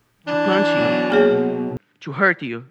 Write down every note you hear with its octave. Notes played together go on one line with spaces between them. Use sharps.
E3 D4
B2 F#3
A#3 G#4 C#5